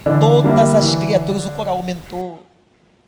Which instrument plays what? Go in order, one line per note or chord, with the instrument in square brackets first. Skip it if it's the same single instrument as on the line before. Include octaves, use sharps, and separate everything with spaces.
[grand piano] D3 D4 [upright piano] E3
[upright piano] G3 A#3 E4
E3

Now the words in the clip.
todas as criaturas, o coral aumentou.